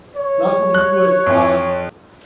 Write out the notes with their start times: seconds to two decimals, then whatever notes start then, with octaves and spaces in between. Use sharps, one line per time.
0.16 C#5
0.74 F#6
1.26 F2